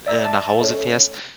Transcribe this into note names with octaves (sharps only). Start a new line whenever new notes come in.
D5 E5 A#5
A5
A3 C#4